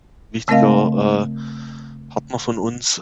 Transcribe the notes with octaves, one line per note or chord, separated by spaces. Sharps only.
C#3 A3 C4 A#4 D#5 F5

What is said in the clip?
wichtiger äh, Partner von uns.